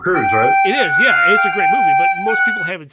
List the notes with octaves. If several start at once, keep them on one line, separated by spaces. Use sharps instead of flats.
G5
F#5
F5
G5
G5
F#5